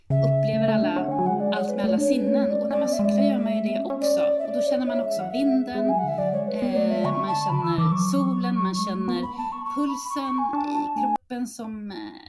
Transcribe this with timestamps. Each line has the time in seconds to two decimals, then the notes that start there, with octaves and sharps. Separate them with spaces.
0.10 C#3 E5
0.53 A3
0.68 A3
0.83 D4
0.96 C#4 F#5
1.08 D3 G#5
1.19 F#3
1.26 G#3 F#5
1.40 D5
1.55 C#5
1.65 C#5
1.69 B4
1.77 B3 D5
1.84 A3 C#5
1.98 D4 C#5
2.12 C#4 B4
2.27 A3 C#5
2.42 G#3
2.50 D5
2.56 C#4
2.71 C#4 D5
2.85 B3
2.93 E5
2.99 G#3
3.05 D5
3.17 E5
3.57 A3
3.68 B3
3.80 C#4
3.90 C#4
4.01 D5
4.39 E5
4.45 D5
4.66 C#5
4.87 B3 E5
5.03 G#3
5.09 E5
5.17 E3 F#5
5.30 G#3 E5
5.75 G#3
5.88 F#3 G#5
5.98 F#5
6.04 D3 E5
6.18 F#3 D5
6.32 G#3 C#5
6.48 B4
6.62 B3 C#5
6.76 A3 D5
6.90 G#3 E5
7.05 D3 C#6
7.27 A5
7.49 C#3 B5
7.62 E3 E6
7.78 E3 D6
7.92 F#3 C#6
8.79 G#3
8.93 A3
9.08 B3
9.23 B5
9.37 A5
9.52 C#6
9.65 C#6
9.88 B5
10.04 B5
10.09 C#6
10.24 C#6
10.38 G#5
10.53 D4 A5
10.74 A5
10.96 A3 G#5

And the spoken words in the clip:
upplever alla, allt med alla sinnen. Och när man cyklar gör man ju det också. Och då känner man också vinden, eh, man känner solen, man känner pulsen i kroppen som eh,